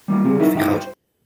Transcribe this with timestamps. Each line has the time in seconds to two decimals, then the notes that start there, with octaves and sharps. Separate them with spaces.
0.08 G3 A#3 F4
0.24 C#3 G3 C4 G#4
0.39 F#3 D#4 E4 A#4 E5
0.54 C#2 G2 D#4 E4 F#4 G5
0.71 C5